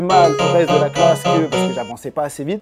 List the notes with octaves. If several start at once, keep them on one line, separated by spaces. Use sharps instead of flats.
C#3 G#3 F#4
G#4
C#3 F3 G#3 A#4
C#3 F3 G#3
C#3 F3 G#3 B4
C#3 F3 G#3
B2 F#3 A#4